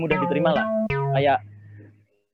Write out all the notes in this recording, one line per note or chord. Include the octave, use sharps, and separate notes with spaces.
F#3
F3
A3
C#3